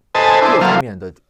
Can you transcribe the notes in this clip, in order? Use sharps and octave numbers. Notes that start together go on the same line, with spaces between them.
A4 B4 C5 D#5 G#5 A5
D4 E4 C5
F3 F#3 A#3 A4 F5